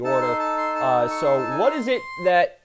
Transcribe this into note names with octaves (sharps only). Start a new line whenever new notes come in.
D#4 A4 A5
C6
A5
C6
A5
C#6
C6
A5
G#5
C6